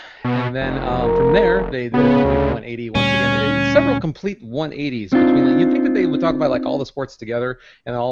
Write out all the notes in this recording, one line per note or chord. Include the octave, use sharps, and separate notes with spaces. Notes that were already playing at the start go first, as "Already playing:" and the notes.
B2
F1
A#4
C#3 B3
D2
D2 A#2 G3 C#4
C4 D4 D#4 F4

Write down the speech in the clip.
And then um, from there, they did a complete 180 once again. Did several complete 180s between Yeah. like you'd think that they would talk about like all the sports together and all